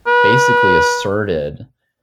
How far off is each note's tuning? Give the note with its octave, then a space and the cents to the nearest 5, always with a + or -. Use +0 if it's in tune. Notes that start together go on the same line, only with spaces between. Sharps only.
B4 -30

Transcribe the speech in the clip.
basically asserted